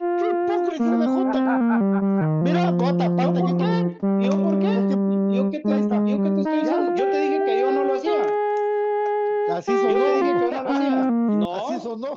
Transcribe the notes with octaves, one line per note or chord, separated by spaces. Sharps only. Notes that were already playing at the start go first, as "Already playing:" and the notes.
Already playing: F4
A#3
C4
C4
A#3
G3
G3
D#3
F3
G3
G#3
G#3
G3
D#4
F4
G4
G#4
G4
G4
F4
C#4
C4
A#3
G#3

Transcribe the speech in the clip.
qué hipócrita de Jota. Mira, bota, ¿Yo aparte por qué? con- ¿Yo por qué? Porque- ¿Yo qué te, yo qué te estoy Ya. diciendo? Yo te dije que yo no lo hacía. Así Yo sonó. te dije que yo no lo hacía. No, Así sonó.